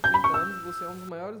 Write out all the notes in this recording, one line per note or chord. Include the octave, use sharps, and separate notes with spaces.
G6
B5
C#6
E6